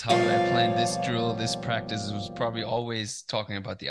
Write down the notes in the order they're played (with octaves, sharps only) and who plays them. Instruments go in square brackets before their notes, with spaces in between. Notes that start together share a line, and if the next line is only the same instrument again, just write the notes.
[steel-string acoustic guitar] D#2 B2 F3 G3 C#5 F5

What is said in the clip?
How do I plan this drill, this practice?" It was probably always talking about the